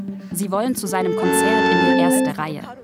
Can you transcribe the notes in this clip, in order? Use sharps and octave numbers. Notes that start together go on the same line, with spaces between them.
A4
F#2 A5
C4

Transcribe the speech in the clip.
Sie wollen zu seinem Konzert in die erste Reihe.